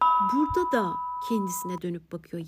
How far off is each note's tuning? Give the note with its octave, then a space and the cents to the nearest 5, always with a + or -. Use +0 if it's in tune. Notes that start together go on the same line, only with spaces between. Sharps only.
B5 +0 E6 -45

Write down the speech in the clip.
burada da kendisine dönüp bakıyor.